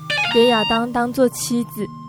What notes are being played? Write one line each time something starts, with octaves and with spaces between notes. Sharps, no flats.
D5
G#5
F5
A#5